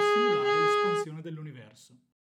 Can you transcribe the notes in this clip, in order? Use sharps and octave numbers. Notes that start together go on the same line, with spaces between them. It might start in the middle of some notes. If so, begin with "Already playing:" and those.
Already playing: G#4
G#4